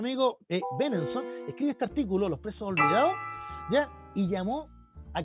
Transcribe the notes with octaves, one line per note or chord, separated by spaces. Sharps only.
B4 G5 B5
B3 F4 B4
G#5 D6 E6 B6 D7 E7